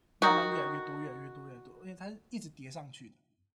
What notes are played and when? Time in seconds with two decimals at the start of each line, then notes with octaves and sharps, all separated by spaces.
0.22 D#3 F#4